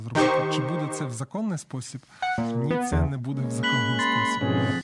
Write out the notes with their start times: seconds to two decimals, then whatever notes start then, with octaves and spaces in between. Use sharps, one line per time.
0.15 D#3 D#4 G4 C5 C#6
2.22 F#5
2.38 A#2
2.71 B3
2.92 E2
3.31 G#3 A#3 C#4
3.63 B5 F#6 B6 F#7
3.99 B5 C6 A6
4.41 G#2 B2 D3 F3 C4 C#4 G#4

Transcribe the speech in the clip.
зробити. Чи буде це в законний спосіб? Ні, це не буде в законний спосіб.